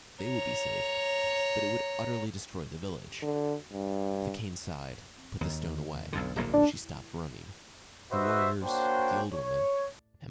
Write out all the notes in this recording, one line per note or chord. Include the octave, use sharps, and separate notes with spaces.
C#5 A#5
D3
G2
D#2
B1 F2 D3
D1 A#1 A#3
D4
F#4 B4 C5 D#5 E5
A#3 D4 F#4 C5 C#5 G5
C#5